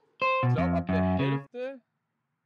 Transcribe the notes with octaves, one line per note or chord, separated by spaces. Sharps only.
C5
B2
F2
F#2
C#3